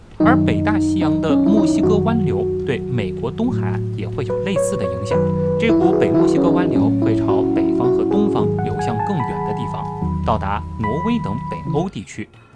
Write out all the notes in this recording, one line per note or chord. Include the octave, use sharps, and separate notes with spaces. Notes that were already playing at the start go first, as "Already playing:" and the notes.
F#2 D#3 F#3 D#4
D#4
C#4
E4
D#4
F#2 D#3 F#3 F#4
A2 F#3
B4
C#5
C#5
F#2 D#3 F#3 B4
E4
F#4
G#4
E4
F#4
C#4
D#4
A2 F#3 C#4
E4
F#4
E4
F#4
G#4
G#2 D#3 F#3 G#4
F#5
G#5
A5
B5
E2 D#3 F#3
B5
C#3 E3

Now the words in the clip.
而北大西洋的墨西哥湾流对美国东海岸也会有类似的影响。这股北墨西哥湾流会朝北方和东方流向更远的地方，到达挪威等北欧地区。